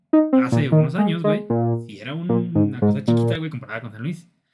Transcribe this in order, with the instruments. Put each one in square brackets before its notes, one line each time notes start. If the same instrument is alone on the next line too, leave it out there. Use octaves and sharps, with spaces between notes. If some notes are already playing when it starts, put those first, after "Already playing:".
[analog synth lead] D#4
C4
A#2
D#3
G#3
G#3
A#2
A#2
G#2
G#2
A#2